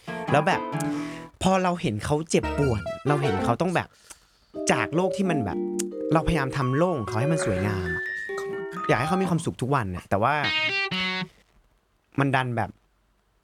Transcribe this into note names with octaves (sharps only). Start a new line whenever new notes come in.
F3 A3 A#3
A2 D#3 G3 C4 G5 G#5
B3 D#4 E4 A4 C5
D3 E3 G#3
B2 D#3 E3
D2 D#4 A#4 E5 E7
E2 F6 D7
E5
F4 G4
F#4 A4 A#4 E5 F#5 G5
A3 C4
D#4 G4 D#5 E5
G4 C#5 D5
G#3 C4 D4 G#4 F5 A5
G3 A#3 D4 F4 A#4
D#4 G4 A#4 C5
C#6
F#4
C#5
F#4
A6
A#6
G4
E4
D#6
G5
D#4
G4
F#3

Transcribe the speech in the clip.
แล้วแบบพอเราเห็นเขาเจ็บปวด เราเห็นเขาต้องแบบจากโลกที่มันแบบเราพยายามทำโลกของเขาให้มันสวยงามอะอยากให้เขามีความสุขทุกวันเนี่ยแต่ว่ามันดันแบบ